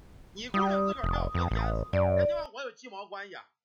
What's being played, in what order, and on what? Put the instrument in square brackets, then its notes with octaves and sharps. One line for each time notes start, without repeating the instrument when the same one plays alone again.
[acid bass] G3 [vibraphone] D#6
[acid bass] F1
F2
A1
[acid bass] F#2 [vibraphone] D5